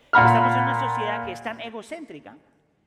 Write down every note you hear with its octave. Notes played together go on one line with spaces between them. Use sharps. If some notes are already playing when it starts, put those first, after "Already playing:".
A#2 F#5 B5 F6